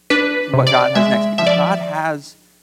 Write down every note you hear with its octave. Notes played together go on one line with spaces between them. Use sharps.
D4 B4
C3
D5
G#3 E5
F3 E5
D5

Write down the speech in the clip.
to what God has next because God has